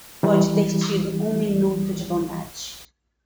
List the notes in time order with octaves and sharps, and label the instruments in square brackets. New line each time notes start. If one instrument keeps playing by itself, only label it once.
[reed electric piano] E3 G3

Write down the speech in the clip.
pode ter tido um minuto de bondade.